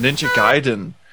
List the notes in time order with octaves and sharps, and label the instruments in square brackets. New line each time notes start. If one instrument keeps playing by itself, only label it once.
[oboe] B4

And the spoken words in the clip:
Ninja Gaiden,